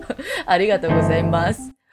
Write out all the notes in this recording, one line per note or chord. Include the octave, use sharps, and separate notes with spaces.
G1 E3 A3 C5 D#5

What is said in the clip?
ありがとうございます。